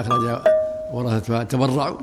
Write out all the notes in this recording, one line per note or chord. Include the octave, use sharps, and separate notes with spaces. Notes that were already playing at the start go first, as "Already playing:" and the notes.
D6
D#5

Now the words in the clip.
أخرج ورثة تبرعوا